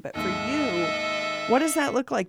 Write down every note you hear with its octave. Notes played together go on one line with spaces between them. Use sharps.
D#2 G#2 G#3 A4 D#5 E5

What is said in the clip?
But for you, what does that look like?